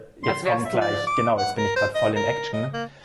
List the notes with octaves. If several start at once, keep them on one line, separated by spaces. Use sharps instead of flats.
C6
C#5
E5
D5
D6
F#5
A#4
C5
D#5
A#4
D#5
A#3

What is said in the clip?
jetzt kommt gleich, genau, jetzt bin ich gerade voll in Action.